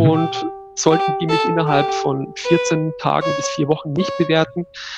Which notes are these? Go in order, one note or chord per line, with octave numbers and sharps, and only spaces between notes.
G4
G4
A4
G4
B4
C#5
C#5